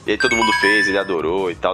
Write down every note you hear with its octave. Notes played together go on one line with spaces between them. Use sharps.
G6
C#7
B5
G#6
A6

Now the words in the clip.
E aí todo mundo fez, ele adorou e tal.